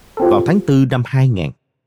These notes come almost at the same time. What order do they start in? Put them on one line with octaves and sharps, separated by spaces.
A4 C4 F4 G4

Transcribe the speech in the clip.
vào tháng 4 năm 2000